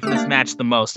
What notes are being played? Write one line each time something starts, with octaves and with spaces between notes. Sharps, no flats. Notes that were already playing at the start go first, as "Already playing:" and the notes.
A3 A#3 D4 G4